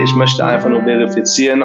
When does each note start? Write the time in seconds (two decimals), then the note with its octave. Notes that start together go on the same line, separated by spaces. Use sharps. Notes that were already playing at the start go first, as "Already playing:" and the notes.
Already playing: C3
0.41 E3
0.53 G3
0.64 A3
0.74 G3